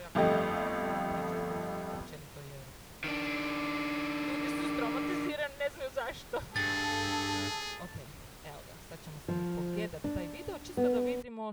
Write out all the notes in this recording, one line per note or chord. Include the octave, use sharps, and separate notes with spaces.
G1 F2 A3 G4 D#5
D#3 D4
G2 G#4 A4 A6
F3
D4
B3